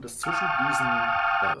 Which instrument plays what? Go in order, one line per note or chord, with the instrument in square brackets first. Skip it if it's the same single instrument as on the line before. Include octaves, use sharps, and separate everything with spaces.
[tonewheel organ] F5 G5 A5 C#6 D#6 F6